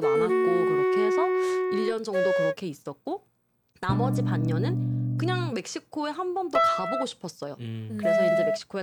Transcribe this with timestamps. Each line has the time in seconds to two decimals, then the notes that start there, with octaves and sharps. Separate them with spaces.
0.02 A4
0.28 F#4
2.13 C#5
3.89 B2 G3 D4
6.55 E5
8.04 E5